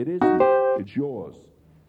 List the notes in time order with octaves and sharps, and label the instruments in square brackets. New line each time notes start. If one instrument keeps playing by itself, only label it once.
[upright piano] D#4 F#4
[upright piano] G4 [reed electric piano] C5